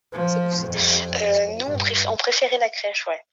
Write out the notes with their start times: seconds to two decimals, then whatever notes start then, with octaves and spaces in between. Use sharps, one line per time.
0.12 F3
0.62 F2
1.64 G2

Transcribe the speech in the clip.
Ou c'était euh, Nous, on, préférait la crèche, ouais.